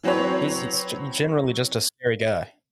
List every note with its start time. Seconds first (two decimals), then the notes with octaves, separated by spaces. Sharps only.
0.03 E3 F#3 C4 F#4 B4 C#5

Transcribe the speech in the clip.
He's, he's generally just a scary guy.